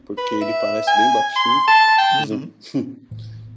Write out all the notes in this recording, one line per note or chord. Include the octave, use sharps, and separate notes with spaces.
B4
E5
G#5
C6
A5
G5